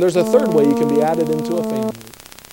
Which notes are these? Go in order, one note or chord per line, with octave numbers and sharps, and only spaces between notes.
A3
A#3
A#3
A3